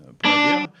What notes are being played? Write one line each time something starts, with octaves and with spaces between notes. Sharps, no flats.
D4